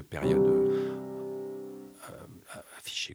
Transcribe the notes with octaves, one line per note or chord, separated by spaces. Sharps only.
G2 C3 E3 F#3 G3